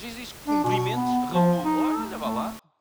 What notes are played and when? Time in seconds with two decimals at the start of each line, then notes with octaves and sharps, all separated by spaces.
0.46 D4
0.63 B2
0.94 B3
1.34 F3
1.64 D#4
1.97 A3
2.23 A3